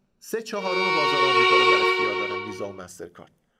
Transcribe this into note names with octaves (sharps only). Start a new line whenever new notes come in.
F#4 A#4